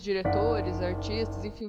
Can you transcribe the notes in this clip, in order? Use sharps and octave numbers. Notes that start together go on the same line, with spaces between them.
F#1 D#3 D5 F5 F#5 B6